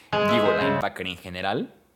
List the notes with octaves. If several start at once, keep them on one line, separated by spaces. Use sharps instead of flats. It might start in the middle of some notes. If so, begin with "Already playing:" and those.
G#3
E5
C5
C#3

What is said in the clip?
Digo linebacker en general,